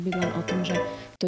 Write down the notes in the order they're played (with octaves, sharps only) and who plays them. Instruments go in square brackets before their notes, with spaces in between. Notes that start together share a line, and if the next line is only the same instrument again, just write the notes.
[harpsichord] F5
[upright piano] A2 [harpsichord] C5 E5
[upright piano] A1 [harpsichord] A4 C5
[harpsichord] C5
[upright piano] A1 [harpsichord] B4 D5